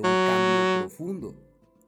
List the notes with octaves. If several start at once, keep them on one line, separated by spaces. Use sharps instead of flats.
F#3